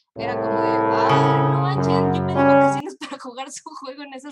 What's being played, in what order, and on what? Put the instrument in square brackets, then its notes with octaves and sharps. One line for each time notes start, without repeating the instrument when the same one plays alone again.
[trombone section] C2 A2
[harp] C#3
[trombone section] F#2
G3 C#4